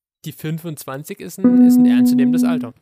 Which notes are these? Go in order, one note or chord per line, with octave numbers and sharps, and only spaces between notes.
B3